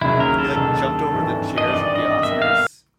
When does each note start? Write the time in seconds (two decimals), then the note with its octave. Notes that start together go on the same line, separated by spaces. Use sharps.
0.01 D#2 C#3 F#3 E4
0.20 A#4
0.39 A4
0.57 D#2 C#3 F#3
1.12 G#1 G2 E3
1.58 D#5
1.67 G#1 G2 E3 D5
1.95 D#5
2.23 B1 B2 G3 A#3 E5
2.42 F5